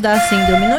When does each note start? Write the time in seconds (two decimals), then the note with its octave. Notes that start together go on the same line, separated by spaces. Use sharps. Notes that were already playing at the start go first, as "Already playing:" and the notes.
0.14 F5